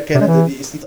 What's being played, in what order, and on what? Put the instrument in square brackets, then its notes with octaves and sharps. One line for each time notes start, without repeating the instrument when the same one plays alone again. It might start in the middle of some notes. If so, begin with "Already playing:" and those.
[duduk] C3
G#3
E3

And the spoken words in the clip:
kennende, die is niet